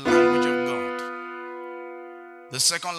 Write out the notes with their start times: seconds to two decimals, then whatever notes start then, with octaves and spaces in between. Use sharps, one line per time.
0.05 B3 F4 B4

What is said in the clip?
language of God. The second